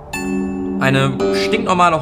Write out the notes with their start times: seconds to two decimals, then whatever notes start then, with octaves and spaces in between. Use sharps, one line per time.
0.13 G3 C#4 F#4 A5
1.20 G2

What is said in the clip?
Eine stinknormale